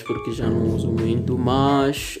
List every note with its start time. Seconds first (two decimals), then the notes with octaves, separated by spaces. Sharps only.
0.06 G#4 C#6 D6
0.42 F#2 C3 E3 F3 G#3 A3
1.68 C#4 D#5 E5 C6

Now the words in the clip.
porque já não uso muito, mas